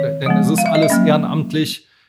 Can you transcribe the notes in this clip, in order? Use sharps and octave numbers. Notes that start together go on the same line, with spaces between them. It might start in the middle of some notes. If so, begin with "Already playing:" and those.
Already playing: D#3 C4 C#5
F3 G#3 B3
F5
E5
D#5
E5
F#3 A#3 C#4